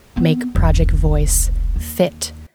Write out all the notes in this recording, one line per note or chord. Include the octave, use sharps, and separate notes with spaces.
B3 C4
E1 C2
D#2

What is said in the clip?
make Project Voice fit